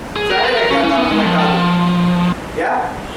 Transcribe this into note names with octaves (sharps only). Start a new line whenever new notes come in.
G#4
A#4
B4
A#4
C#4
C#4
B3
G#3
F3
F3